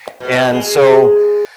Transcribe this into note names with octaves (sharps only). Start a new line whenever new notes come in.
B2
G#3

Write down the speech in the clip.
And so,